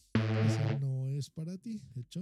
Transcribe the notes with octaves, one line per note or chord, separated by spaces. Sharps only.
A2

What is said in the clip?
esa no es para ti, hecho.